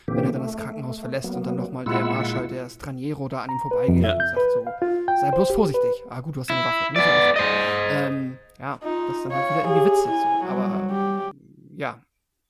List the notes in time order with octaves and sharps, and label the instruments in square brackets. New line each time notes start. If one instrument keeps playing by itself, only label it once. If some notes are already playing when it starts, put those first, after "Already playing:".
[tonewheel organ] A#2 D3 E3 A#3 C4 G4
A3
F#3 A#3 B3
A#2 G#3 E4 F4 F#5 E6
[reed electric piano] A#5
B4
F2
E5
G6
B4
F5
F4
G5
C5
G4
B4
[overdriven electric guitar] E4
B3 D5
C5 D#5
[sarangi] D#4 [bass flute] F4
[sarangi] C#5 [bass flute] F5
[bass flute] G4 [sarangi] G#4
[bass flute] E4 [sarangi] G#5
[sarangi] F#3 [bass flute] G3
[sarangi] G4